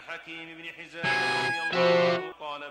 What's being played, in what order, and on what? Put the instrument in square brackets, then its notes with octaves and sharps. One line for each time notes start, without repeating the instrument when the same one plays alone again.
[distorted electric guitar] C3 F#3 [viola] G#5
[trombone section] F3 [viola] F#4 [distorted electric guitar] G4 E5